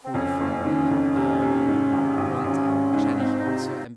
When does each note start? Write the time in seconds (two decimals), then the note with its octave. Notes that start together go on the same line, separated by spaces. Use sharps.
0.05 C4
0.14 F2 C#4
0.39 F#1 C#4
0.65 D#3 C#4
0.91 F2
1.16 C3
1.42 C3
1.67 G#2
1.93 G#1
2.17 G#1
2.44 G#1 C#4
2.69 G#1
2.94 G#2
3.19 C4 D#4
3.39 D#4
3.45 C3
3.58 F4